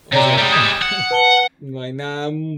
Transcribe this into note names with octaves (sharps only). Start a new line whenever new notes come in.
C3 C#5 D5 A#5
G3 G#3
D#6 G#6 E7
F#5
B4 A5 G7